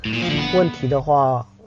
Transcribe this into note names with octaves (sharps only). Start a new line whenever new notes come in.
A2
A#2
F3
D3
B3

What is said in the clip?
问题的话。